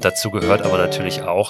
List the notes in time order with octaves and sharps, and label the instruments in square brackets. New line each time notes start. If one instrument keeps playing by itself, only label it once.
[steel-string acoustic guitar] E5
A#3 E4 A4 A#4
D3 F#3 G4 A#4 D#5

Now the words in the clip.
dazu gehört aber natürlich auch,